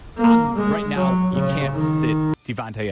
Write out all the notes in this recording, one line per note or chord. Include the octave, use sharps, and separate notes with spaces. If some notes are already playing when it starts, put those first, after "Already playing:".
A#3
G#3
F#3
C#3
D#3